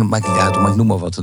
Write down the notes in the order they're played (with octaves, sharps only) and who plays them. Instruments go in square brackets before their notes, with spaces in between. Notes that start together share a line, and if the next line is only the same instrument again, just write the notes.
[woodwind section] D2 F#3 A5 D6